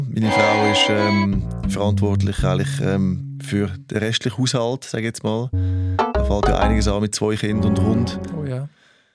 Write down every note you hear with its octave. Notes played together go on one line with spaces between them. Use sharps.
B3 C#4 D#4 G5 C7
E4 C#7
A#1
G2
C#3
F#2
A#3 B3 A4
C2 G#3
G1 G#4 F#5
B1 C4 D#4 G#5
F#1 F2 F#3 G3 C#4